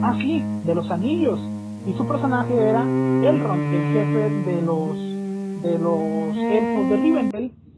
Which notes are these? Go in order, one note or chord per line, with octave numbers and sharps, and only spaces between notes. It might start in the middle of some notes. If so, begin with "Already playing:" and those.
Already playing: G#2
G#2
G#2
A#2
C3
D3
F3
G3
G3
G#3
A#3
C4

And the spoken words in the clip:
Ah, sí, de los anillos, y su personaje era Elrond, el jefe de los de los elfos de Rivendell